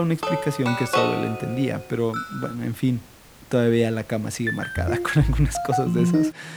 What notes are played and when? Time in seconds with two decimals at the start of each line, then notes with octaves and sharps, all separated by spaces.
0.23 A4 C#5 A5 D#6
0.66 G3 F#6 C#7 E7
0.93 F#4 A4 C5 D#5 D#7
2.14 E6 F#6
4.47 A6
4.63 G6
4.76 F2
4.88 F4
5.08 G#6
5.21 A1
5.55 F5
5.72 F#5
5.87 F3
5.99 F3
6.14 D#4